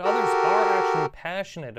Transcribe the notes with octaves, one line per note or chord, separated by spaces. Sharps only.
F#4 G4 A4 A#4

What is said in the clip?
others are actually passionate